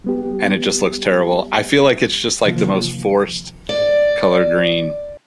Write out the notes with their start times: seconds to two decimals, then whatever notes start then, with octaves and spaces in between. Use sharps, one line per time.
0.04 G3 B3 G4
2.45 C3 D#3 F3 A#3
3.69 D5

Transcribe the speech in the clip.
and it just looks terrible. I feel like it's just like the most forced color green